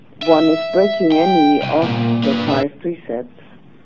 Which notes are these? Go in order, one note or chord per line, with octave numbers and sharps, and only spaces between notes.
E5
G5
C2
A#2 A#3
D4 B4
C3 E5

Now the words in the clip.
one is breaking any of the five precepts